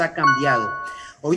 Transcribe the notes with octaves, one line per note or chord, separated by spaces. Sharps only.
C#6 F#6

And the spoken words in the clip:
ha cambiado. Hoy